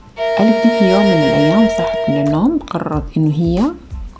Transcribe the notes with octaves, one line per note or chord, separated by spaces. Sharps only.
A#4 E5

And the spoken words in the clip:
ألف دي في يوم من الأيام صحت من النوم قررت إنه هي